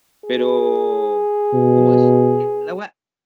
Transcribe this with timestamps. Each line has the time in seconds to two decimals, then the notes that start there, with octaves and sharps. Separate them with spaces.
0.25 G#4
1.54 B2